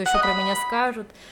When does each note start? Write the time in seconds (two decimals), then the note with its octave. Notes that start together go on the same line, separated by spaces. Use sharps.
0.06 F#5
0.15 D#5
0.23 B5